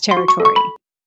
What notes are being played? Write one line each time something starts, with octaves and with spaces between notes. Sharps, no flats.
C6
F#4
C#6
A4
C#6
B5